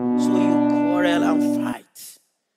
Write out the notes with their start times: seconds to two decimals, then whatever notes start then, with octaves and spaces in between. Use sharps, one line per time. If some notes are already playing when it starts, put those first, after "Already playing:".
Already playing: B2
0.13 D4
1.14 B2